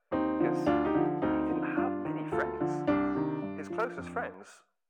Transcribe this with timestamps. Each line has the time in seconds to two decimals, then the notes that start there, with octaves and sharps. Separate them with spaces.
0.11 D#2 C4 D#4
0.40 D3 F3
0.66 D2 D4 F4
0.85 D#4 G4
0.94 D3 F3
1.22 D2 C4 D#4
1.49 D3 F3
1.77 G2 D4 F4
2.05 D#3
2.32 D2 F4 A4
2.60 D3 F3
2.87 C2 D4
3.15 C3 D#3
3.42 G2
3.70 F3
3.97 F2